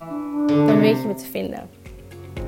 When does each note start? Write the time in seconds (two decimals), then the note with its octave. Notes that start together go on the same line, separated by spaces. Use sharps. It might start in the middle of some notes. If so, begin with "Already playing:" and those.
Already playing: E3
0.09 D4
0.29 D4
0.49 D3
0.68 C3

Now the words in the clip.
Dan weet je me te vinden.